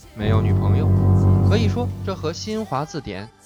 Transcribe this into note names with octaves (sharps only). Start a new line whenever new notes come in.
G1 F#2